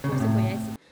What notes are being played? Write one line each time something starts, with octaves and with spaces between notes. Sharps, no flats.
C#3
C3
A2